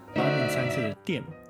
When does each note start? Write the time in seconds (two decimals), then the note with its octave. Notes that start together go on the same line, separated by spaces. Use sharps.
0.16 D3 A3 D#4 F#4 C5 D5 E5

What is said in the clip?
拉面餐车的店。